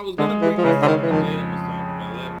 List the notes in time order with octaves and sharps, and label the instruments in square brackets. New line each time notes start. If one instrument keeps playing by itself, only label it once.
[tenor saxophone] D3 [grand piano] G#3
[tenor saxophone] E3
F3
[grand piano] C#3 [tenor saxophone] E3
[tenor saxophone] D3
D#3
E3
[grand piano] F2 [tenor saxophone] D#3